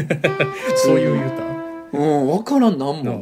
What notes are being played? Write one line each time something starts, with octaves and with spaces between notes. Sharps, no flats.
G4
C5
E4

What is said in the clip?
そういうユタ？うん分からんなんも、うん。